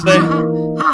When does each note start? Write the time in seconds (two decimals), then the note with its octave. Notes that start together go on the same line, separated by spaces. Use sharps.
0.03 E3
0.12 D#4
0.20 A#3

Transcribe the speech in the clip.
say?